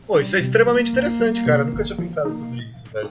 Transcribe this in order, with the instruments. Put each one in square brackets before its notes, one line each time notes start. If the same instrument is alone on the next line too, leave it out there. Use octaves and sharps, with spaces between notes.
[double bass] G3 [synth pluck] D4
[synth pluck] C3
[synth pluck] F3 [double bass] A#3
[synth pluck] C2
G3
C3
G#1
F3
[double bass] A#3 [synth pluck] D#4